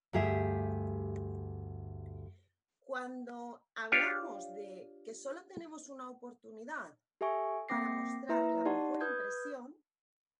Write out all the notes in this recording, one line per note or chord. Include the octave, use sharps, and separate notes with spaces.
D2 G2 G4 G#4 E5
D4 F4 G4 C#5
G4 A4 E5 G#5 C#6
A#3 C4 G5 D6 A#6 C7
A#3 E4 B4 E5 A#5
D#4 G4 D5 F#5 A5 C6
B4 D#6 G6 G#6